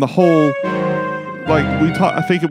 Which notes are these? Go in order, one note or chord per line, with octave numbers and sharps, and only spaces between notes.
C#5
G#2 D#3 F#3 C5
E2 C3 D#3 G3 F5
F#5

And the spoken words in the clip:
the whole like we talked. I think it